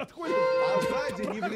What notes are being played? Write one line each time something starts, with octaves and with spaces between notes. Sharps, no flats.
A#4 C5